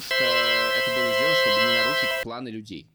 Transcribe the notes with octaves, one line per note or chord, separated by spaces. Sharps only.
C5 E5 B5 C6